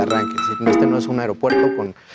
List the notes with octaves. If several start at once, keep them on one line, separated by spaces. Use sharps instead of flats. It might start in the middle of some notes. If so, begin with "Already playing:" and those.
Already playing: A#3 E4 G#4
E6
E6
A#3 E4 G#4
C#4 G4 G6